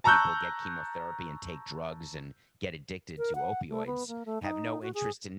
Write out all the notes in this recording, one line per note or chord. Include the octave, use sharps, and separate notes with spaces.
A5 A#5 C#6 E6 F#6 G6
A#4
F#5
A3
B3
A#3
A3
D#4
F#4
G#4